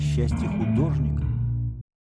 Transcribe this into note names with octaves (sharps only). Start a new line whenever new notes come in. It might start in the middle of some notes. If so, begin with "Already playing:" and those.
Already playing: D2 D3
E1 A#3
A3
G3
A2 A3
D2 D3
A#1